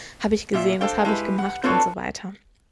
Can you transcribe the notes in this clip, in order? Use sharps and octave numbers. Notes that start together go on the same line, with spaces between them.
A#2 F4 E5
D4 A4 C5 F5 G5
G#3 E4 G4 B4
F#5
C4 D4 F4 A4 B4 C#5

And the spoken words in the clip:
habe ich gesehen, was habe ich gemacht? Und so weiter.